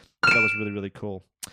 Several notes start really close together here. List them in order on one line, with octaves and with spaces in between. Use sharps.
F6 E7 D7